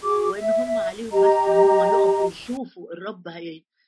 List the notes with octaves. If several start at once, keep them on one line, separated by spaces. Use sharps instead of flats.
F#4 G#4 D6
E5
G4 D#5 A#5